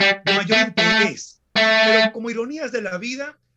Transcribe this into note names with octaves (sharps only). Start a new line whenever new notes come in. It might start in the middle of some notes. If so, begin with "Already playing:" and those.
G3
G3
A3
A3
A3